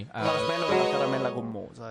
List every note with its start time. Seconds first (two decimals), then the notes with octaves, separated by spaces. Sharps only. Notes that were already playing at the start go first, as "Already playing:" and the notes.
0.20 B4 C#5 D#5
0.68 F#3 G#3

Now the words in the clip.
eh, marshmallow è la caramella gommosa.